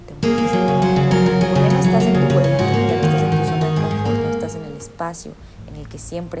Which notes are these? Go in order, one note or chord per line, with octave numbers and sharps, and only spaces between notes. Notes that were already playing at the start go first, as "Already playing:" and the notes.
A#3 G#4
A#3
F#3
C#3
F#3 C5
C#3
F#3 A#4
F#3
F#3 G#4
C#3
F#3
F#3
A#3
C#3
C#3
C#4
G#2 F#4
A#3
A#3
D#3
G#2
D#3
D#3
D#3
G#2 G#4
G#2
A#3 A#4